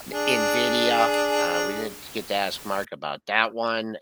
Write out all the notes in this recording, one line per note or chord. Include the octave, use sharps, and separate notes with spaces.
D4 G#4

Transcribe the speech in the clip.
NVIDIA. Uh, we didn't get to ask Marc about that one.